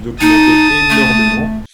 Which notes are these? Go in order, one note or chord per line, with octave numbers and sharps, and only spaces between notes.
D#4 A5 D#6
A3